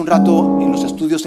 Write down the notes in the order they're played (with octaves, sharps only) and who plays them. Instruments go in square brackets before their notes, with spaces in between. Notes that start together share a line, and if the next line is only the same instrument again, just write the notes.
[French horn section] E2 D#3 C#4 [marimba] G3